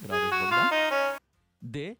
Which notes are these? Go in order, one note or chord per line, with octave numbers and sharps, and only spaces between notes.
G#4
F#4
F4
D#4
C#4